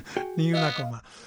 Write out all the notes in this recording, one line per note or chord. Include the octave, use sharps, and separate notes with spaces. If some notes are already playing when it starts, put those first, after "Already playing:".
F#4 G#4 G5
B3 D#5 F5